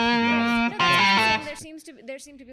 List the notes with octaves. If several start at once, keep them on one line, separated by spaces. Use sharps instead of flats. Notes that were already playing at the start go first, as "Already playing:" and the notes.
Already playing: A#3
F3
G3
A3